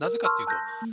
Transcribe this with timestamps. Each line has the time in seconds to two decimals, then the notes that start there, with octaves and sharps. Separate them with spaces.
0.04 A#4
0.25 A5 C6 C#6 E6 F6
0.47 A5 F#6 G6 A#6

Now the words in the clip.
なぜかっていうと、